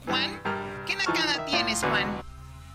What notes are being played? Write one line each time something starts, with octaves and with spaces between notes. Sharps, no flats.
G2 E3
A#1 G2 G3 A#4 F6
E3 F3 D#4 A5 C#6 F6
D#3 E5
A2 F4 D5 C6
A1 D3 F#3 B3 G#5